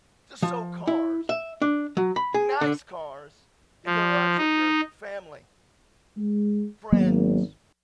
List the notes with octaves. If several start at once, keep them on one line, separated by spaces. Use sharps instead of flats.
F3
E4
E5
D4
F#3
B5
G#4
D3
F3
D#4
G#3
G#1 F#3 A#3 B3